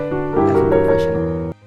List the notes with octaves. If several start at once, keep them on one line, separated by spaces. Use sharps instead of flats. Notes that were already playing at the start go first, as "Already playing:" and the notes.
Already playing: D3 B4 D5
D3 D4 F#4
A#4
G2 E4 G4
F#4 A#4
E3
A#4 C#5
E2 A#4 C#5
E2